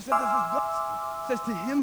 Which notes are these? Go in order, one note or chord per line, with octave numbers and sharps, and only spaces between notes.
E5 G#5 C6 D6 E6 F6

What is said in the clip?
said there's this blessing. It says, to him